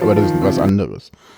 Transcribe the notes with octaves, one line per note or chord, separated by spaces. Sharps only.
F3
F3
D#3
C3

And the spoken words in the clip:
Aber das ist was anderes.